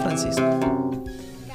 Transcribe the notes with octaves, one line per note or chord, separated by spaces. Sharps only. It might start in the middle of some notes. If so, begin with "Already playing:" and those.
Already playing: E2 C3 G4
E3
C3
F#2